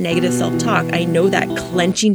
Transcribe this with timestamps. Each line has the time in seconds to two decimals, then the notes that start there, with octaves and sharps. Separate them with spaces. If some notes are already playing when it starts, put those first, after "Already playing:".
0.11 B2 G4
0.40 E4
0.53 E3
0.67 B3
0.94 G3
1.22 G4
1.50 E4
1.73 B2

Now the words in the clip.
negative self-talk. I know that clenching